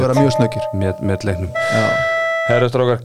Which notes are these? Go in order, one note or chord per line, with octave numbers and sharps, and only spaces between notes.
D5 D#5 A5
E5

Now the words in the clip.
að vera mjög snöggir. með, með leiknum. Já. Herra strákar,